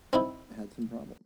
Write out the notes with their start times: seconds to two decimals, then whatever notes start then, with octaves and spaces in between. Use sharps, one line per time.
0.13 C4 D#4 E4